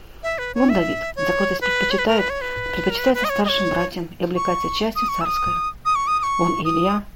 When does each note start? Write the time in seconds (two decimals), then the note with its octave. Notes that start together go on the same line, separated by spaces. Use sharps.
0.23 E5
0.38 B4
0.55 C#5
0.69 E5
1.16 C#5
1.61 B4
1.91 C#5
1.99 B4
2.08 A#4
2.19 B4
2.30 C#5
2.41 B4
2.90 A#4
2.99 B4
3.14 B4
3.24 D#5
3.29 C#5
3.45 D#5
3.48 C#5
4.36 C#6
4.96 D#6
5.09 C#6
5.21 E6
5.26 D#6
5.86 D#6
5.95 C#6
6.07 D#6
6.19 D#6
6.23 C#6
6.65 D#6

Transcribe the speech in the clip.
Вон Давид. За кротость предпочитает, предпочитается старшим братьям и облекается частью царской. Вон Илья.